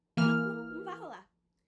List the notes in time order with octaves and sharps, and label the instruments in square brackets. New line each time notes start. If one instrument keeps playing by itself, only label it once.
[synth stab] E3 A#3 F6